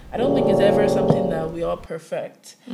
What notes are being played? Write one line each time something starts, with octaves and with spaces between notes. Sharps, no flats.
A#2 D3 F3 G3 G#3 C#4